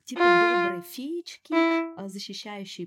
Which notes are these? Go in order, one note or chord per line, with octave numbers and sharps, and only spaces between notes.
F4
E4